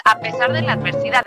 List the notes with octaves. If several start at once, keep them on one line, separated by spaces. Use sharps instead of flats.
F5
E3
C5
A#2
D2
D3
C#5
F#2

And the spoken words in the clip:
a pesar de la adversidad.